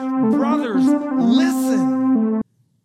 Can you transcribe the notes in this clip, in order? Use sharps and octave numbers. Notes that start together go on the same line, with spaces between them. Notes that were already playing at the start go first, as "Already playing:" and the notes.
Already playing: C4
A3
D4
A#3
D4
C4
D4
D4
C4
A#3
C4
A3